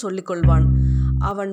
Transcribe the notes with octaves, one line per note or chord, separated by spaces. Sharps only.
C2